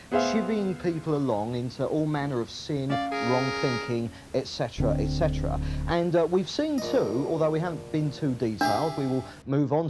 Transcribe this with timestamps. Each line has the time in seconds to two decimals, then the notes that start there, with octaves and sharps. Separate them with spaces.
0.12 B3 G#4 C5 E5 F5
2.90 C#4 D5 F5
3.12 G#4 A#4
4.78 D1 D3 C4
6.78 A#1 D#5
8.61 D4 G4 G#4 E5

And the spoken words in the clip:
chivying people along into all manner of sin, wrong thinking, etc., etc. And uh, we've seen too, although we haven't been too detailed, we will move on